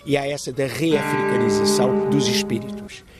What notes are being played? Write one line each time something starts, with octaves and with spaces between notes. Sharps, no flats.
D3 G3 G#3